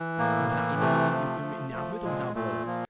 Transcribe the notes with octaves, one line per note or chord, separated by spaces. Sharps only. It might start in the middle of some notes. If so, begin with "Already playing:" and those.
Already playing: E3
A2 A#3
E3
C3 A3
F3
F3
F3
A#2 G#3
A#2 A3
F3 A#3